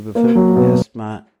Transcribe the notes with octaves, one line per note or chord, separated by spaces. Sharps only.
A#3
F#3
B2